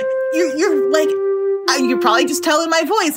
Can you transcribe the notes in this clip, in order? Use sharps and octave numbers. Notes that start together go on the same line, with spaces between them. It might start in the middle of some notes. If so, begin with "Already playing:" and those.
Already playing: C5
G4
F4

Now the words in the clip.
You're, you're like, you probably just tell in my voice.